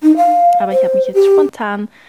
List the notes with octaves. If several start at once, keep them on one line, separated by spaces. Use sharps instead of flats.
D#4
F5
C5
G4